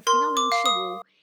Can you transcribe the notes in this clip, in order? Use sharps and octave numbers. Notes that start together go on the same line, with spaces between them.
A#4 C6
D6
F5
D#6